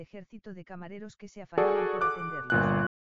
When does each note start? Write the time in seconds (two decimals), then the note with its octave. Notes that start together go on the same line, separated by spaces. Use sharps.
1.58 F#4 G#4 A4 D5
2.01 D6 F#6
2.50 G1 A#2 F#6